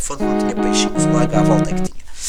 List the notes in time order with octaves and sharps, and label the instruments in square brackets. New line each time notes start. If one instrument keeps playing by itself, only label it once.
[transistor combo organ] G#3 D#4 F#4
G#3 D#4 F#4
D#3 F#3 D#4
D#3 F#3 D#4
F#3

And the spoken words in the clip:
fonte não tinha peixinhos, o lago à volta é que tinha.